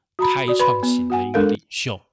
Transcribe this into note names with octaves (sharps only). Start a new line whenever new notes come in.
F#4 A#5 B5
F#4 D5
B4 B5 C6
B3
F#4 F#5 G#5
G#3 D4 A4 A#4 F5